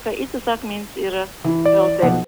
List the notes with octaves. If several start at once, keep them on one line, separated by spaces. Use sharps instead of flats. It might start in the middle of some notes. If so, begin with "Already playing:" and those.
E3 E4
D5
B1 F3 F#5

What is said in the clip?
ka itas akmens ir eh, veltēts